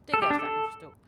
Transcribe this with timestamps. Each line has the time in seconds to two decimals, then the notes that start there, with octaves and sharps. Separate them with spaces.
0.14 A4
0.22 G4
0.30 D4
0.39 A4